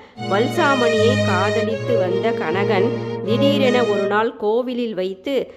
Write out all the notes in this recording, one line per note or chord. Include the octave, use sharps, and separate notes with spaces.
A#2 G#3 F#5
D#5
G#2 G#3
A#2 G#3 C#5
A#4
A#2 G#3
A#2 G#3 C#5
D#5